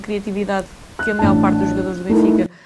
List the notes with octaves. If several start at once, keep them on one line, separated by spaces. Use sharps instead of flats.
F#6
A1 D4 A5
A3 D#4 E4 A#4